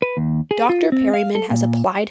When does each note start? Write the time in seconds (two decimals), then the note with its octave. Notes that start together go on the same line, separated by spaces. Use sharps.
0.02 B4
0.17 D#2
0.51 G#4
0.69 F4
0.92 C4
1.14 F5
1.35 A4
1.50 A#2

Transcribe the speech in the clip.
Dr. Perryman has applied